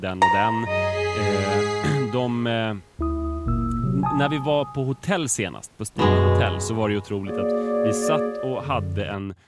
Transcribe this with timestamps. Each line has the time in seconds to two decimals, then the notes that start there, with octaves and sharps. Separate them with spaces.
0.22 A#5
0.63 F#2 G#4 D#5 B6 C7
1.19 G#2
2.99 D2 E4 D#6
3.46 G1 A#2 A#3 E6
3.83 C3 F#3
4.03 G#5 A5 D#6
5.99 F#2 B2 G#3
7.27 A#3 F#4 G#4 C#5 D5
8.60 F#2 D3